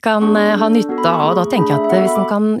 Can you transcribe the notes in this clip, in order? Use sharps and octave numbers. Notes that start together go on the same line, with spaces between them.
B3 D4 G#4 C#6
D4 A4
B3 F#4 A4
B5
C#6
A3 E4 G#4
A3 D4 G#4 B5
E5
E5
B3 F#4 A4 F#5
B5
D6